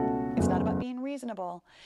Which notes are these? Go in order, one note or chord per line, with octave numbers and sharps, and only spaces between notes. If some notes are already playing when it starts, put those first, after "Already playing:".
Already playing: C#2 B2 A3 C#4 F#4 A4
F#1 E2 C#3 F#3 A3